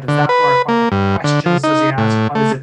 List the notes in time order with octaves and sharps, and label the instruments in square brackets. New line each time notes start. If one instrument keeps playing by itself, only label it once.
[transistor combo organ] D3
B4
A#3
G2
D3
F3
D#4
A2
A3